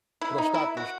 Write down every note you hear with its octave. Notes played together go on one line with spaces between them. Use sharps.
E4
D#4
E4
F#4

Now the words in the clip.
μπροστά τους.